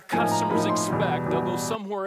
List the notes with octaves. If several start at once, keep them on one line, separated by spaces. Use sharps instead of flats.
A2 F3 A#3 D#4 G#5
A#5
A2 F3 A#3 D#4 B5
C6
E2 B2 G3
E2 B2 G3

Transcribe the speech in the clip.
customers expect, they'll go somewhere